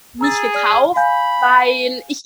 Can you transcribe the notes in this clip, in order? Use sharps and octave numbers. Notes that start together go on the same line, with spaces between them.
G#4 A#5 E6 A6
D5 F6
F5 G#5 B5 G6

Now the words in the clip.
nicht gekauft, weil ich